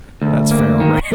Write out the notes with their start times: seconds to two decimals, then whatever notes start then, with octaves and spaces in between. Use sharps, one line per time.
0.22 D2
0.51 A#3
0.80 D#3